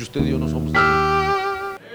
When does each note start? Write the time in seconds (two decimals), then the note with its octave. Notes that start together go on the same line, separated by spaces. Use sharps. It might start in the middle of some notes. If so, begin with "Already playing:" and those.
0.19 D#2
0.75 G4 E6 F6 B6